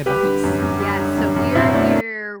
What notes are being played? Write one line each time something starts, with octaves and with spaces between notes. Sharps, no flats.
G3 G4 B4
D3
F#2
F#2
G3
D3
F#2
F#2
B2 C4 E4
A3 D4